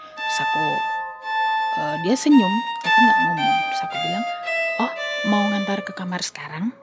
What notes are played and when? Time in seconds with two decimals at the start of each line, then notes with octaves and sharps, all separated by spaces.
0.17 A5
1.23 A5
2.30 A#5
2.84 A5
3.37 G5
3.91 F5
4.43 E5
4.97 D5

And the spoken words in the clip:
Terus aku, uh, dia senyum, tapi nggak ngomong. Terus aku bilang, oh mau ngantar ke kamar sekarang?